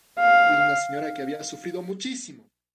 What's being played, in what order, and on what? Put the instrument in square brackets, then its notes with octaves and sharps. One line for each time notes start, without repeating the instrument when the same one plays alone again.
[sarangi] F5